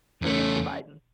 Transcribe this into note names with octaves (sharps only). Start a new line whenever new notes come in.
E2 A3 C#4